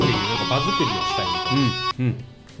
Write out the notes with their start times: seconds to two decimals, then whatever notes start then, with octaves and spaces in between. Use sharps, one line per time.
0.02 D3
0.13 F#3
0.24 A#3
0.35 C#4
0.68 C#4
0.80 B3
0.90 F#4
1.01 F#4
1.10 G4
1.18 F#4
1.26 E4
1.35 F#4
1.45 F#4
1.56 F#4